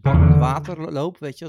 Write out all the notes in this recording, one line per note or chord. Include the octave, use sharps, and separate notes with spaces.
C#3
E2
D3